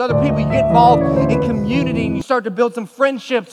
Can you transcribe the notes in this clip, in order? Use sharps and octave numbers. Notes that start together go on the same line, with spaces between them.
D2 D5
D2 D#5
D2 E5
E3 D#5
D5
C#3
C#5
D2 C5
F2 B4
C3
E3
F2